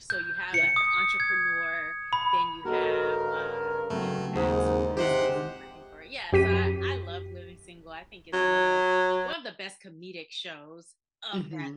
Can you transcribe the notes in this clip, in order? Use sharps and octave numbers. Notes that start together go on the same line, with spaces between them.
G6
C#7
D#6
G#6
B5
G2 C#3 F#4 A4 A#4 D#5
G2 C#3 F#3 A3 C4
D#2 G#2 D#3
C3 F3 G#3 G4 C5 F#5
F#2 G4 B6 D#7
F#3